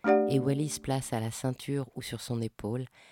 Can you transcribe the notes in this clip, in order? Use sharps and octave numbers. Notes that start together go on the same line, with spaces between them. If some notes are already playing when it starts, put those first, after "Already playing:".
A3 D4 G4 D5 F#5